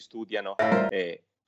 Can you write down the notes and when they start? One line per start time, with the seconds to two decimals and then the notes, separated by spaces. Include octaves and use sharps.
0.59 A2 E5 F5
0.72 G3 F4 A#4 C5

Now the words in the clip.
studiano, eh,